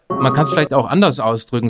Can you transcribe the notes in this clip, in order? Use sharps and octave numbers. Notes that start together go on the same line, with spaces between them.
C#2 C3 F#3 C#6
D#6
C#6
D#6
F#3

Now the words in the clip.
man kann es vielleicht auch anders ausdrücken.